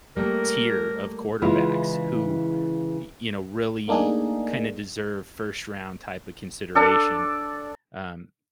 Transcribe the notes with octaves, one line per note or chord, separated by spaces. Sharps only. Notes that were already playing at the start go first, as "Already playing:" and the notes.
G3 A3 A#3 A#4
C#3 E3 G#3 E4 F4
A3 A#3 D4 D#4 G#4
D4 A4 D5 A5